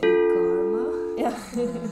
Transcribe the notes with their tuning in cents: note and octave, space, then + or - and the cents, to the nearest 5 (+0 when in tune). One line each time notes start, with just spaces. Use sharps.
C#4 +45 F4 +0 A4 +0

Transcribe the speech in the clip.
undvik karma. Ja.